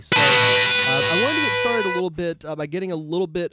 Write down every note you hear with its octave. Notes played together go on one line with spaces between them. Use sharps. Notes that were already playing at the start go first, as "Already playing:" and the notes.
B4 A5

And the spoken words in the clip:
So, uh, I wanted to get started a little bit uh, by getting a little bit